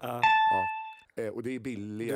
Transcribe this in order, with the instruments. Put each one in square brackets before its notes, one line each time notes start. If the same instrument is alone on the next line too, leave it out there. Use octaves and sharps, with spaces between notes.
[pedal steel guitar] A5